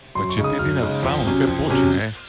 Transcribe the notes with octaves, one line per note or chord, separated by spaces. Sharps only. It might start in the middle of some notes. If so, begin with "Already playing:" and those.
F#2 C6
C#6
C#3 G#3 D#4
D#6
F#2 F6
C#3 G#3 D#4
F2
C3 F#3 C#4
F2
C3 F#3 C#4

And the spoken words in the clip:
Pa če te dni nad Framom kaj poči, ne?